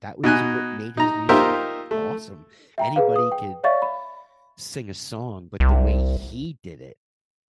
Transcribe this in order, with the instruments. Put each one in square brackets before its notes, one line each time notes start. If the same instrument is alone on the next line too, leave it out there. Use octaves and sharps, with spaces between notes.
[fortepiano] B2 D#4 G#5 F#6
D#4 A#5
D#4 F4 G4 A#4 C5 E5
A3
[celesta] E5 G5 A#5
G#4 B4 F5
B4 D#6
G5
C#5 D5 E5 F5 C#6 A6
B5
[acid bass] C2